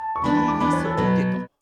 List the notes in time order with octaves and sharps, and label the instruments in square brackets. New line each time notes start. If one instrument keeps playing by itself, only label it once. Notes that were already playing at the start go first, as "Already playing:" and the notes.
Already playing: [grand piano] A5
C#6
[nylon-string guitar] E3 B3 D4 [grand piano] B5
[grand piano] B5
D6
[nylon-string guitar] E3 B3 D4 [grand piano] B5
[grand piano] C#5
A4
[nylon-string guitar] B2 F#3 B3 [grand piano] B4